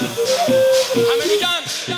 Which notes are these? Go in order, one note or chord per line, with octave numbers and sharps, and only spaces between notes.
A#4
C5
F5
D#5
C5
C5
A#4
F4
G#4